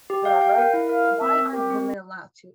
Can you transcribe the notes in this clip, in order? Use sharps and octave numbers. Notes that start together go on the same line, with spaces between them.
G4
F5 G5
F5
A#4
E4
A#4 F5
A#4
C4 E5
C4
G4 A#4
C4